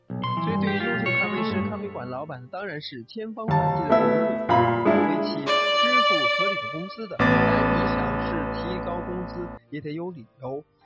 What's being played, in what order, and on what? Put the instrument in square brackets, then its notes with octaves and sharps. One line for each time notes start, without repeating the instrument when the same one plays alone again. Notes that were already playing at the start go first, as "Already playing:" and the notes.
[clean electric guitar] B1
C6
E3
G2
G4
F4
B1
C#5
G#3
A3
G2
[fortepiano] D#2 A5
A3 B3 E4 E5
A#2 F5 B5
G#3 D4 E4
[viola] D5
[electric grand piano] A1 B3 D6 A6